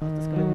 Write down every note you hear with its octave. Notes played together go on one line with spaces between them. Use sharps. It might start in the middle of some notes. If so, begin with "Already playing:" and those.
D#3
F#3